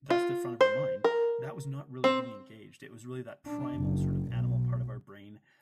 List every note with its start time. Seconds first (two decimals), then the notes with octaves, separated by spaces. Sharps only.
0.10 F4
0.61 C5
1.04 A#4
2.04 C4
3.46 D4
3.76 F#1
4.31 B1